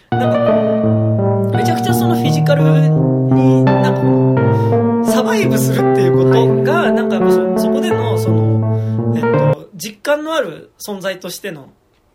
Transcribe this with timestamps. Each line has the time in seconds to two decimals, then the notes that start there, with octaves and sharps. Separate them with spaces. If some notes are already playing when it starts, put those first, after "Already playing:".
0.12 A#2 F#5
0.24 D#5
0.35 D5
0.46 A3 D#5
0.84 A2
1.19 G3
1.54 A#2 F#5
1.89 A#2
2.25 D#3
2.60 D#3
2.96 C3
3.32 C3
3.67 G3 A5
4.03 C3
4.37 A2 A#4
4.72 A#3
5.08 A3
5.43 C3
5.79 C3 G4
6.14 C3
6.49 A3
6.86 A3
7.20 F#3 F#4
7.56 A3
7.91 A2 A4
8.27 A2
8.63 A3
8.98 A#2
9.23 A#4
9.34 D3 C5